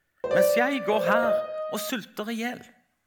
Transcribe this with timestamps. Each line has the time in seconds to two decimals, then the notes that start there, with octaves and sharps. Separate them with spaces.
0.24 C5
0.31 D5
0.92 C5
1.07 D#5
1.23 D#5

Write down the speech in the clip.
Mens jeg går her og sulter i hjel.